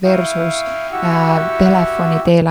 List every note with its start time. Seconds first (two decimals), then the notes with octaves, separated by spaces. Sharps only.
0.04 E4 F5 G5 C#6 D#6
0.92 E4 F#4 G4 F#5 C#6 E6